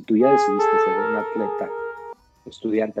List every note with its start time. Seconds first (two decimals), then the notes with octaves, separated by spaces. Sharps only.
0.22 G#4
0.59 A4
0.95 A#4
1.33 G#4
1.69 A#4